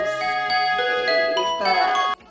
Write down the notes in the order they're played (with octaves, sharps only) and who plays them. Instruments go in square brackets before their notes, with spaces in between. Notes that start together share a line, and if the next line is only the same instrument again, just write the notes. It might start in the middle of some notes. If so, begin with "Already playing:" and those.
Already playing: [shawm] G#4 [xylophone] D#5
[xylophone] F#5
F#5
B4
E5
B5
[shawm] A4 [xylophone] F#5
[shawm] G#4
F#4
G#4
[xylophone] C#6